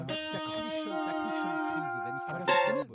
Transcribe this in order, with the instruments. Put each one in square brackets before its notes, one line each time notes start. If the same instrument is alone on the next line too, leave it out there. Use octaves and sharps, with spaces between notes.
[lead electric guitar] D#4
[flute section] F4 G5 F6
[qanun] C5 C#5 [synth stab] A5 A#5